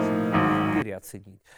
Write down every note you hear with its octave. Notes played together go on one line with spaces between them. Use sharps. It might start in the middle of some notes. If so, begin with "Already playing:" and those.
Already playing: A2 F3 A#3 D#4
G#1 G#2 D#3 F#3